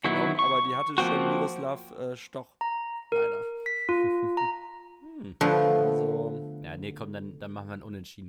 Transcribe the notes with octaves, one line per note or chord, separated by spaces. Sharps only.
D#3 F#3 B3 E4
C#6
F3 A#3 C4 F#4
A#5
A#4
B6
F4
A#5
D3 F3 A3 B3